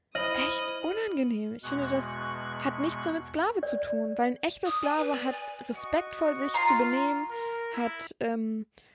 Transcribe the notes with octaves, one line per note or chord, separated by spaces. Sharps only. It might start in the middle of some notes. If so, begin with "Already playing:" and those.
E4 C5 D#5 B5 D#6 F6 F#7
E2 B2 G#3 C#6 F#6
D5
D#6
G#5
B4
D5
G#5
F#4 D#5 C#6
F4 A#5 C6
A#4
E4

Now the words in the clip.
echt unangenehm. Ich finde, das hat nichts damit Sklave zu tun, weil ein echter Sklave hat respektvoll sich zu benehmen, hat ähm,